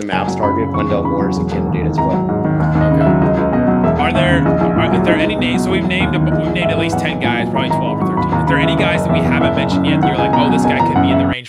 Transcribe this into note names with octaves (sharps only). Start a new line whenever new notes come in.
F#1 G#5
F#3
F#2 B5
C#3
E2 C#6
E2
C#3 B5
F#3
E1
E1
D#2
D#3
G#1 A#5
F#3
G#2
D#3
D#2
D#2
D#5
C#3
E5
F#3
C#2 D#5
C#2
B2 D#5
F#3
E1 E5
E1 F#5
D#2 E5
C#3
A#1 D#5
A#1
A#2 E4
F#3
C#2 D#4
C#2
B2
F#3
E1 E4
F#3
D#2
D#3
A#1 D#5
A#1
G#2 E5
E3
B1 F#5
B1
A#2 G#5
F#3
G#1 A#5
G#1 A#5
G#2 B5
F#3 C#6
D#2 B5
D#2 A#5
C#3 B5
E3 E5
F#1 D#5
F#1
E2 E5
B2
F#1 E5
F#1
F#2
D#3
C#2 F#5
C#2 G#5
B2 A#5
F#3 G#5
F#1 G#5
E3 A#5
F#2 F#5
C#3 E5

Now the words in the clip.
a Mavs target. Wendell Moore is a candidate as well. Okay. Are there are there any names? So we've named a, we've named at least ten guys, probably twelve or thirteen. Is there any guys that we haven't mentioned yet that you're like, oh, this guy could be in the range